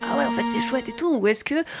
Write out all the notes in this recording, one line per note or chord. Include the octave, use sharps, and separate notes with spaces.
A#3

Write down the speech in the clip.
Ah ouais, en fait c'est chouette et tout Ou est-ce que